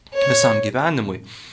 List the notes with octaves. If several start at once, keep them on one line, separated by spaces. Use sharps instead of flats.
C#5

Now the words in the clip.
visam gyvenimui.